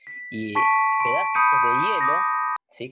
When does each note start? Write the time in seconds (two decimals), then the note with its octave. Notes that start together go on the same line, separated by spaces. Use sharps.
0.07 B6
0.55 A5 C#6 B6 D7 D#7
1.00 C6 D7
1.34 B5 D#6 G6 C#7 D#7
2.01 D6 D#6 A#6